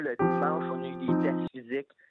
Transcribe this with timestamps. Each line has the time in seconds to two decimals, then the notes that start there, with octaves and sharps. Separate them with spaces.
0.19 F3 C4 G4
1.08 F3 C4 D#4